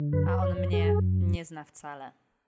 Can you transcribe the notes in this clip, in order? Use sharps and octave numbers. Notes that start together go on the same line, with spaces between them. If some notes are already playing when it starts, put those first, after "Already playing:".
Already playing: D3
F#2 B4
C#5
F#2
G#4